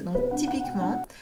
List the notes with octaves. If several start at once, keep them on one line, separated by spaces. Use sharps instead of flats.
B2 B4
D4 F#5
D4 F#5
B2 G5
D4 F#5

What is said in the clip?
Donc typiquement,